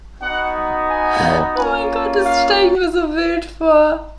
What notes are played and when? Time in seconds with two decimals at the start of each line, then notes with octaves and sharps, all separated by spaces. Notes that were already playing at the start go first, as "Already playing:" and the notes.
0.20 B3 D#4 F#4 F#5
0.88 G#5
1.55 A#3 C#4 F4 G#5
2.23 F5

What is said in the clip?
Genau. Oh mein Gott, das stelle ich mir so wild vor.